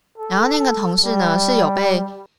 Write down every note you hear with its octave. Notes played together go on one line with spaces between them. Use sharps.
A4
G3